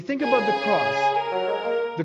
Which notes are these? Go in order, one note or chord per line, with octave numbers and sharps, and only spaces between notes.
A#2 G#4
C#3
C#3
A#4
F#3
G#3
A#3